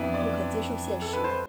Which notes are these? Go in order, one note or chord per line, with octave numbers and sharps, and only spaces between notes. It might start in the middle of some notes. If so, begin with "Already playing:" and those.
Already playing: F2 E3 B3 D4 E5
D5
A4
B4
C5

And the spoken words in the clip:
不肯接受现实，